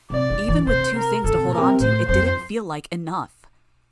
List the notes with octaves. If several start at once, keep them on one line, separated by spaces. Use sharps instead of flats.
C3 D5
D3
E3
C3 C5
A#4
D3 A4
C3
A#2
A#4
C3
A2 C5
F2 C5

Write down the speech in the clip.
Even with two things to hold on to, it didn't feel like enough.